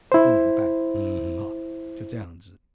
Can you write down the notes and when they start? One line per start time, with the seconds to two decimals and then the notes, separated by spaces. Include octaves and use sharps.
0.12 E4 C5